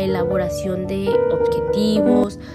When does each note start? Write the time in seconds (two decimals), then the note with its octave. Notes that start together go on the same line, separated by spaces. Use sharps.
0.08 A#4
0.19 B4
0.31 D5
1.06 A#4
1.13 B4
1.40 A#4
1.68 B4
1.96 D4
2.06 B3